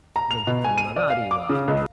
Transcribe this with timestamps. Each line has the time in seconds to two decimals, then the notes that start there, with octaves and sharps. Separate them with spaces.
0.16 A#5
0.31 F7
0.47 B2
0.64 G#5
0.78 D#7
0.96 D5
1.10 F5
1.31 D6
1.49 C#3
1.68 C#2